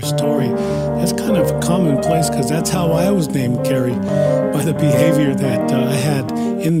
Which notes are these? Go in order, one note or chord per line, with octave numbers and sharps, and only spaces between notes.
D3
A#3
G3
D2
D3
A#3
G3
D2
C5
D3 A#4
A#3
D5
G3
D#5
D2
D#5
D3 F5
A#3
G3
D2
D3
C4
G#3
G2
D3
C4
G#3
G2
D3 D#5
C4
G#3
G2
D3
C4
G#3
G2
D#3 D#5
A#3
G3
G#2
D#3
A#3
G3